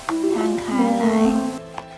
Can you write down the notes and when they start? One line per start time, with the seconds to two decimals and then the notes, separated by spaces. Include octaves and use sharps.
0.09 E4
0.23 G4
0.32 F4
0.71 C4
0.79 A#3
1.02 A3
1.26 C4